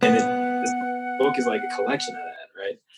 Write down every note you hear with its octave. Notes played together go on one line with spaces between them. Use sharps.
B3 F#5